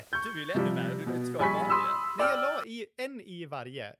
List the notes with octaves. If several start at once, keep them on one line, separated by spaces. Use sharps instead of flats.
C#6 G6
C3 F3 G3
B2
A#1 G3 G#5 B5 C#6 B6
B5 C6 D#6 E6
D5 G5 E6 F6